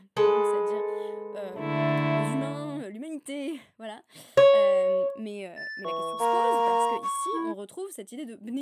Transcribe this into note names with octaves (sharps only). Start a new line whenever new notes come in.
G#3 A4 B4
D3 A3 E4
C#5
A6
E3 C#6
A#3 A#5
C#6
E4